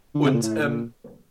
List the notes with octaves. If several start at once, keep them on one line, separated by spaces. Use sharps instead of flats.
D3
C3
A#2
A2
A#2